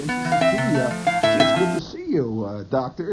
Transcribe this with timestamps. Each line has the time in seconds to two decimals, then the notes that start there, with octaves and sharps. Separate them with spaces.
0.09 B3
0.25 E3
0.32 F5
0.41 C4 E5
0.58 C3
0.75 A3
0.91 F3
1.07 A2 F5
1.23 A2 E5
1.40 C4 E5
1.56 F3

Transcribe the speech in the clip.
And she says, gee, uh, gee, it's good to see you, uh, doctor.